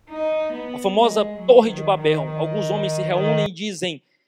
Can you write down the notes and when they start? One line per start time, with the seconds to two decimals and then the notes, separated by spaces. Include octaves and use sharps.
0.10 D#4
0.53 B3
0.97 G#3
1.40 F#3
1.69 D#3
1.98 D#3
2.27 D#3
3.13 D#3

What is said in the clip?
a famosa Torre de Babel. Alguns homens se reúnem e dizem: